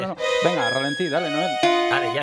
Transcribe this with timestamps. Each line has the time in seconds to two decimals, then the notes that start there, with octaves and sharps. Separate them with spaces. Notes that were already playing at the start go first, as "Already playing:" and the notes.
0.20 B4 C5 D#5
0.60 G#6
1.15 D#5 F#5
1.63 F4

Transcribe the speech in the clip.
no. Venga, ralentí, dale, Noel. Vale, ya